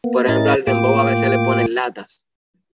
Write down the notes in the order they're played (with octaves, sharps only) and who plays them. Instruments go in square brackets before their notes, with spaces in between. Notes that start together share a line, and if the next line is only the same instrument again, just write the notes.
[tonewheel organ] A#3 B3
A2 C#4 E4 A#4 D#5 A6
A2 A#3 F4 G5 D6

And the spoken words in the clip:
Por ejemplo, al dembow a veces le ponen latas,